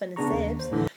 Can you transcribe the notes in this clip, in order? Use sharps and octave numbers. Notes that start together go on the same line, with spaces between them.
C#3 B3 D4 G#4 A#5 C#6
D#2
C5
A2 D3 E3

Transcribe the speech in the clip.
man es selbst.